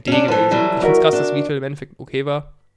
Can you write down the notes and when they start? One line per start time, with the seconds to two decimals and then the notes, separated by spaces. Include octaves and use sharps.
0.07 C#4 D4
0.28 E3 F3 A4 B4 C5
0.51 E3 F#3 G3
0.82 F#4 A#4 E5
1.13 D4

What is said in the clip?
ein D gewesen. Ich finde es krass, dass Vitel im Endeffekt okay war.